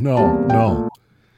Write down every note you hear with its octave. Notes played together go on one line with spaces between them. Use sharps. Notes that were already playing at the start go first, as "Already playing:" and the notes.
E2 C3 G3 A#3 A5
G5
A#2 A3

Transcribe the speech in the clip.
no, no.